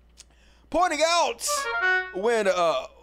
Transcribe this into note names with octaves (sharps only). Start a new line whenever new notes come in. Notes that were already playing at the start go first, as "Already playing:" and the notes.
D5
C#5
A#4
F5
F#4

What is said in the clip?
Pointing out when uh,